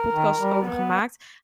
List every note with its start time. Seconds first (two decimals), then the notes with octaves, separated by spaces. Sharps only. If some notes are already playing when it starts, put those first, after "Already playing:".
Already playing: A#4
0.14 D#3
0.40 G3
0.66 B3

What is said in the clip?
podcast over gemaakt.